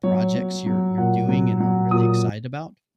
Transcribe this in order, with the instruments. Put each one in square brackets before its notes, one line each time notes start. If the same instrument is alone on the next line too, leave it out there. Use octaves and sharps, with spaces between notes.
[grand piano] F#3 C#5
F#3
F#3
A#2 F#5
F#3
F#3
A#2 D#6